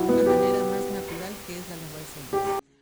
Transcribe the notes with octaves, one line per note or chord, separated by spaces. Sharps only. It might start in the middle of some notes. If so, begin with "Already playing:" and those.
Already playing: E4 F#4 G4
B3
G4
G4